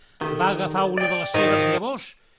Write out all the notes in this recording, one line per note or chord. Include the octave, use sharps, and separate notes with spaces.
D#3 G4 A4
D5 G5
G#2 D#3 F3 A#4 D#5